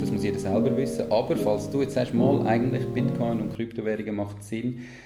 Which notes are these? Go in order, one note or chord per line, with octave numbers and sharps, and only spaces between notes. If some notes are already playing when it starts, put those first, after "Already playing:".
Already playing: C#3 G3 A#3
A#3 D#4 A#4 C#5
D#3 G#3 C#4 G#4 D#5
A#2 G3 C#4 G4
C#3 F3 A#3 C#4